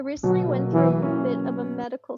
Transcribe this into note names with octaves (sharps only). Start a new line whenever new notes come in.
B2 F#3
F#3 A#3
E3 F#3
A#3 C#4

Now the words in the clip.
recently went through a bit of a medical